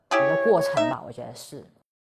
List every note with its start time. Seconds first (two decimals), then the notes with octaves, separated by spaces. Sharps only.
0.11 E4 G4 G#4 C#5
0.57 C#5
0.77 D#4 E5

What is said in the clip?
一个过程吧，我觉得是，